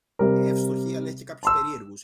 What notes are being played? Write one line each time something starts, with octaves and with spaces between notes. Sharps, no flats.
C3 G3 A#4
A5 C6 E6